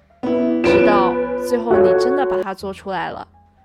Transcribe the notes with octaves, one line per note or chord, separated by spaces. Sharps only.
B3 E4
F3 B3 C#4 B4 D7 E7
F#4 A4 C#5